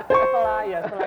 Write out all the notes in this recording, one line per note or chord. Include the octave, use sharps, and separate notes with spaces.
C5 C#6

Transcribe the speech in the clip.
setelah ya setelah